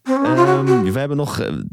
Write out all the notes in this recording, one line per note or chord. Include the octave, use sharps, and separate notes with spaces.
C4
C#4
D#4
F4
F#4
F#4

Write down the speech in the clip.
Ehm, we hebben nog,